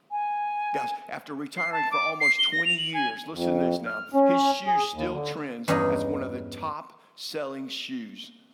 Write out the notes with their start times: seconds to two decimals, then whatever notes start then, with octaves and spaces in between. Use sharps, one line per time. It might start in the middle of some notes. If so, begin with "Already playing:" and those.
0.11 G#5
1.57 C7
1.72 A5
1.91 D6
2.21 C7
2.39 G7
2.52 A#6
2.65 F7
2.78 F#7
2.94 G#5
3.34 F2
3.86 F6
4.14 C#4
4.67 G#4
4.94 D#2
5.12 D3
5.68 E2 G2 C#4 D#4 G#4